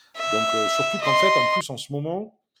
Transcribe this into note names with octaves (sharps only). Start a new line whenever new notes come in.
E5
D#5 C6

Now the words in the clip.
Donc surtout qu'en fait, en plus, en ce moment,